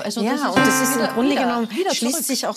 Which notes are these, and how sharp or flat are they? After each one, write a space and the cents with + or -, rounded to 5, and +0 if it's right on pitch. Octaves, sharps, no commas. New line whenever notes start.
D3 +0 C4 +0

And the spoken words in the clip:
Also ja, das und das ist wieder, im Grunde wieder, genommen, wieder schließt sich auch